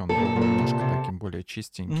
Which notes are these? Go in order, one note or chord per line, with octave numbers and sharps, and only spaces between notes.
A4
A#2
A4
A#2
A4
C3
C3